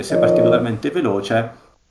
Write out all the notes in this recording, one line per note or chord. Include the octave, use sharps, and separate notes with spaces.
F2 D#3 F3 A#4 C#5 D#5